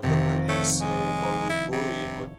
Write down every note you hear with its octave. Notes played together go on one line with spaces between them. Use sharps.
F1 C3 D#3
A3 G4 C#5
G#3
E4
C3